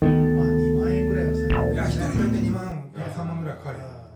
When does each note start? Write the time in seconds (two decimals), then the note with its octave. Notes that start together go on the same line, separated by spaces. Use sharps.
0.02 D2 D#3 A#3 B3 A4
1.50 A#1
2.14 D2 A2 B3